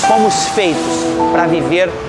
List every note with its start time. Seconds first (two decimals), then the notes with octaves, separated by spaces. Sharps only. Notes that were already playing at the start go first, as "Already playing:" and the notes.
0.03 G4
0.75 B3 E4